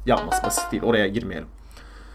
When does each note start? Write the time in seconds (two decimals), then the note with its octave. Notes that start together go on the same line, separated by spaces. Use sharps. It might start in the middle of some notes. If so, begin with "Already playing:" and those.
0.17 G#3
0.32 F#4
0.44 F4
0.57 F4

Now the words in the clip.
Yapması basit değil. Oraya girmeyelim.